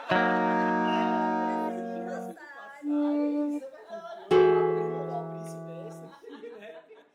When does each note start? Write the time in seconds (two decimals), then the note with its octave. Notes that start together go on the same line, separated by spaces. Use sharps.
0.11 F#3 A#3 D#4
2.83 D4
4.31 E3 F#4 G#4 A4 C5